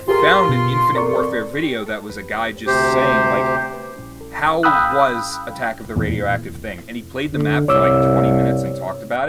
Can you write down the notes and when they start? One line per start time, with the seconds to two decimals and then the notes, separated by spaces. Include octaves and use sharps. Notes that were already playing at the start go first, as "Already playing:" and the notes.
0.08 F4 G4 G#4 A#4 C6
0.49 B2
0.95 F2 A#4 D5 C#6
2.67 D2 C3 G4 C5
4.63 F5 G5 B5 D#6 E6 F#6
5.96 E2 A#2
7.33 D3
7.68 C2 C#5 D6 E6